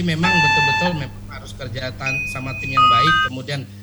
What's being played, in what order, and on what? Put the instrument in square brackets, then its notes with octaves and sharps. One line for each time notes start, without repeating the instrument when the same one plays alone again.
[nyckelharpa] A5
[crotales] D#7
D#6
G6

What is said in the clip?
memang betul-betul memang harus kerja sama tim yang baik, kemudian